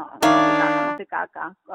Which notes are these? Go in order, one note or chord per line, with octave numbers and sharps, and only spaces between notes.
D#3 D4 C#5 D5 E5 F5